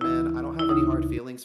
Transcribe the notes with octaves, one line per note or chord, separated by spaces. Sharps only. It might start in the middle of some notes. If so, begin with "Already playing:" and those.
D2 C#3 E3 E4
E4
D2 C#3 E3 D#4